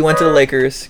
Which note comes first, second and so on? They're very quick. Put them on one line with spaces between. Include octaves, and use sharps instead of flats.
D#5 C#5 B4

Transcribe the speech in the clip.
went to the Lakers.